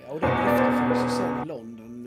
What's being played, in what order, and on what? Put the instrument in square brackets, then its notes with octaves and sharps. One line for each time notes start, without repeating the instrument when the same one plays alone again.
[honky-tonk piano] E2 B2 B3 [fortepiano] C5
[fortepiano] D5
C5
B4